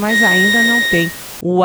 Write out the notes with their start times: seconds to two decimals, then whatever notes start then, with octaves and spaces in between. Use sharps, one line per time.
0.11 A#6